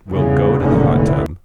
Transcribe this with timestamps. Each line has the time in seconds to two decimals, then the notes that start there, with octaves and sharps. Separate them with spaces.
0.10 E2 G2 C#3 E3
0.58 F1 G#2 D3 D#3 A#3 C#4
0.92 F1 A#1 E3